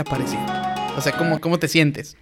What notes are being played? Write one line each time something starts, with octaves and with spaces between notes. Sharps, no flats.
G#4
C#2 C#3 F#3 C#4 A#4
G#4
F#4
F#4
G#4
A#4
D#5
C#3 G#3 D#4 F#5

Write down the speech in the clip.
ha parecido? O sea, ¿cómo, cómo te sientes?